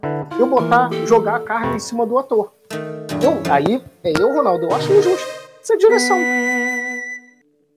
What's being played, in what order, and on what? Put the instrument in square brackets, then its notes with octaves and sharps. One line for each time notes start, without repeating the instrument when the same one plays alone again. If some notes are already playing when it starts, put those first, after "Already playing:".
[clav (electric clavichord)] D3 E4 B4
[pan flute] E4 [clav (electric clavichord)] F4
[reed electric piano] E3 A3 A#3 [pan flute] A#4
[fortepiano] G4 [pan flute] A4
[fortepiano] F2 [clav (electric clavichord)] C3 B4 [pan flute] C#6
[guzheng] D#3 A3
E2 G2 B2
C#4 E4 C#5
F#2 F3 A3 F#5
[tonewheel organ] A#4
[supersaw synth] B2 D3 D#4
C5 D#5
[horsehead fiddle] B3 [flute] B6